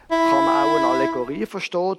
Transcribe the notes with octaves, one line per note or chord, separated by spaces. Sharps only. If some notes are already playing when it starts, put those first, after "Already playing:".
E4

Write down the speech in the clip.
kann man auch eine Allegorie verstehen.